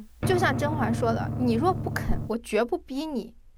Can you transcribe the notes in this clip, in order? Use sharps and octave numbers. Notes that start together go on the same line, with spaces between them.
D2 G#2 B2 A#3